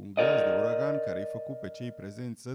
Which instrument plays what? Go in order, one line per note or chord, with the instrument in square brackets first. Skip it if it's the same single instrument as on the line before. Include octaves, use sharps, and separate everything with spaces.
[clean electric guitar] A#4 D5 D#5